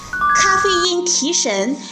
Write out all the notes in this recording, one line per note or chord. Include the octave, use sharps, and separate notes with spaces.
F#6
D6
G#6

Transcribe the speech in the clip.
咖啡因提神